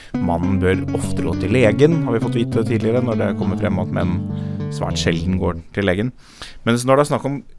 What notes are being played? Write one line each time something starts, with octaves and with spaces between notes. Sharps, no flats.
C#3 B3
F#2 C4
C#3 C#4
C#4
F#2
C#4
F2 D4
C3 C#4
C3 C#4
C3 B3
G#2 B3
A#3
G#2 A3
A#3
G#2 A3
G#2
D3
G2
D3
D3
E2
E2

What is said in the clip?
Mannen bør oftere gå til legen, har vi fått vite tidligere, når det kommer frem at menn svært sjelden går til legen. Mens når det er snakk om